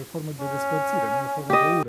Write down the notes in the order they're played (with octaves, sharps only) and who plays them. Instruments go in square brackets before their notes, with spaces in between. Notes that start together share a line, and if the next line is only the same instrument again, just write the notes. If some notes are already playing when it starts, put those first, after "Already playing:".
[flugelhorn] C#4
[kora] G4 D#5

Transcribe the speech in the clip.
e o formă de despărțire, nu e o formă de ură,